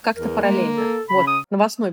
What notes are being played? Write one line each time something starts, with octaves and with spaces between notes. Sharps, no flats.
E2 A#4
G#3 A#3
A4
C#3 B5
D#6